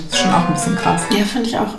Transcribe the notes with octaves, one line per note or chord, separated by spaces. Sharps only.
B3 C#5 F#5
F3 B3 F4
A#3
F4 A4 G#5
E3 A4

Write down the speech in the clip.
Das ist schon auch ein bisschen krass. Ja, finde ich auch.